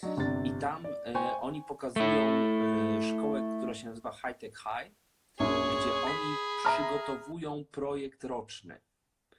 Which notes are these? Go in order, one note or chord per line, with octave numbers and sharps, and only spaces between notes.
F#3 D4 D#4
G1 C3 D4 A6
D5
C5 G5 G#5 C#6
A3 E4
A#1 F#2 G#4 C#5
B5 B6
E5 A#5 F6